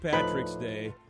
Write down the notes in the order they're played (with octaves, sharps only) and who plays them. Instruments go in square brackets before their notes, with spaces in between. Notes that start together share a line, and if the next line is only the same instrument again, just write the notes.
[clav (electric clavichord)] A2 F3 D#4 [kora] B4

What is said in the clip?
Patrick's Day.